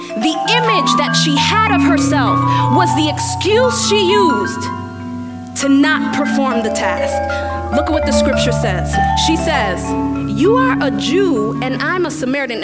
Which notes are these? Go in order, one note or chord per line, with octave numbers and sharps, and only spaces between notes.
E5
F#5
G5
E3 A5
C#6
B3
D6
E3
F#2
C#4
B2
B2 C#6
B5
B2 A5
A5
F#2 G5
F#5
F#2
F#5
A3 A5
D6
C#6
A3
A5
B3 B5
C#6
G2
B5
F#3
B3
F#3
C#4
A3 A5
G5
A3
F#5
E2 E5
D5
E2 D5
C#5
E2 D5
E2
D2 D5
D5
A3
D5
D3 E5
D2
F#3 G5
G5
A5
F#3 F#5
E5
A2 F#5
C#4 A5
C#3
C#4
F#3
C#4
D3 C#6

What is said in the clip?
the image that she had of herself, was the excuse she used to not perform the task. Look at what the scripture says. She says, You are a Jew and I'm a Samaritan.